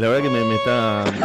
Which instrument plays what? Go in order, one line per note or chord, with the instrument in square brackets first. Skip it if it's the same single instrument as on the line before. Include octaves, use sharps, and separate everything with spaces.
[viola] C#5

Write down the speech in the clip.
La verdad que me, me está,